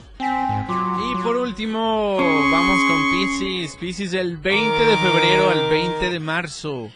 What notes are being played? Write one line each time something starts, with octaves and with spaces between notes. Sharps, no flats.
C4 G5 G#5 B6
G#2
F#3 F4 C6 D6
F#3
C#4 G#4 C6 C#6
D#3 A#4 D6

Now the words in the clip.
Y por último, vamos con Pisces. Pisces del 20 de febrero al 20 de marzo.